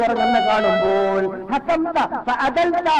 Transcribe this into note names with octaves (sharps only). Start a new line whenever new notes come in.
F#5
E5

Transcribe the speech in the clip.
ഉറങ്ങുന്ന കാണുമ്പോൾ.